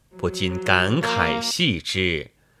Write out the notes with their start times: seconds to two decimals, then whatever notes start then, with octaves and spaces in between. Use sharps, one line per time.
0.15 F3 F#3
1.03 A#3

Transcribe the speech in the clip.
不禁感慨系之。